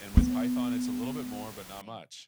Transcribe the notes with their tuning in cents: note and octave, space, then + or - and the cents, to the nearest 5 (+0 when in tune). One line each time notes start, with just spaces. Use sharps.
B3 +15